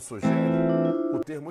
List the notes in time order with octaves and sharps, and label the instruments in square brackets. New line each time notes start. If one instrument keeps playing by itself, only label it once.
[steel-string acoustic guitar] E3 A3 C4 [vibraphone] C5 E5
[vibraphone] F4
E4
F4
D4
E4